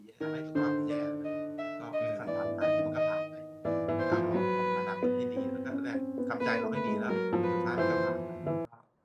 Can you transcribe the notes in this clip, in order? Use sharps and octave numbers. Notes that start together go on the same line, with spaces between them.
D#3 A#4
D3 C5
D5
D#5
E5
D#5
E3 D5
E3
D#3 D#5
D#3
D#5
E3 D5
E3
C5
F3
F#3 B4
B3
C4
C#4
C4
B3
A#3 B4
A3
B4
G#3
F#3 A#4
F3
B4
E3 C5
E3